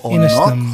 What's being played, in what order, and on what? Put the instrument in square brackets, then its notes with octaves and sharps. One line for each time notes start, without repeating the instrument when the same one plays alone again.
[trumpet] D#5